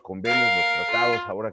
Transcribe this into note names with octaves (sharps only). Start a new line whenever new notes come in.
A#4 F5
F4